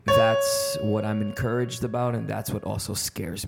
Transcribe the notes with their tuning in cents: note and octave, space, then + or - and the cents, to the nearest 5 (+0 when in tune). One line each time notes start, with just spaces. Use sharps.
C#5 +0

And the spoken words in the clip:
that's what I'm encouraged about, and that's what also scares